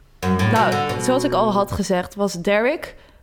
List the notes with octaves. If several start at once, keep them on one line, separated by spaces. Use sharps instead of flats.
F#2
A2
B2
D3
B2